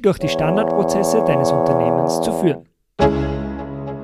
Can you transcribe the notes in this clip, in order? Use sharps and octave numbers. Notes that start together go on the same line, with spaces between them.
E2 C#5